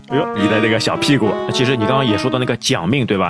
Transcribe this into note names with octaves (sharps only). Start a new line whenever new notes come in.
A#3
D#4
G3 E4
G#3 F#4
A3
A3
D#4